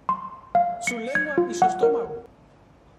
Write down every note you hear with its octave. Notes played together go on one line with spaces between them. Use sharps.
C6
F5
C#7
G#6
F4
F#5
A#4